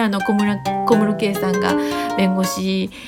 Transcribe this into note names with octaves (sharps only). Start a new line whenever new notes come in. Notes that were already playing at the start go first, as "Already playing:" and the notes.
G5
A#5
G3
E3
G#4
C5
D4
F4
A#4
C#5